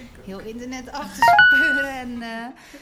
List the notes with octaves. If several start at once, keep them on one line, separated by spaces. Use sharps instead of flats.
A#5
F5
G#5
F#6